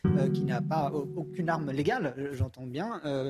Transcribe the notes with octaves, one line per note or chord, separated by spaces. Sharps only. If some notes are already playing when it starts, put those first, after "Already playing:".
D3 E3 F#3 G3 A#3 F#4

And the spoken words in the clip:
euh, qui n'a pas aucune arme légale, j'entends bien,